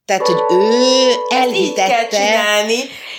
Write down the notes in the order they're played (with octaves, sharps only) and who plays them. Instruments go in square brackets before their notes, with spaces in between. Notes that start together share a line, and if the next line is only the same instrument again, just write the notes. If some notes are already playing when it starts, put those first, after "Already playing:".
[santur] A4 B4 C#5 D5